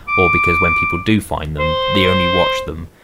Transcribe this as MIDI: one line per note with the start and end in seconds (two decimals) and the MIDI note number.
0.08 1.08 86
1.58 2.65 72